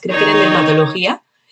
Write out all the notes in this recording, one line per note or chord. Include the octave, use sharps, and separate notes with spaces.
D#3 D#4 C#5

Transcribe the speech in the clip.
creo que era en dermatología,